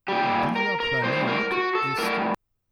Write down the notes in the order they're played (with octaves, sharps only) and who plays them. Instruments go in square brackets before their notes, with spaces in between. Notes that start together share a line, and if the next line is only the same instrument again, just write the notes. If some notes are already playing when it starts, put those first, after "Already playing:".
[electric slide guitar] A#2 G3 G4
A#4
A#4
A2 G3 C5
A#4
F#4
A4
A2 G3 A#4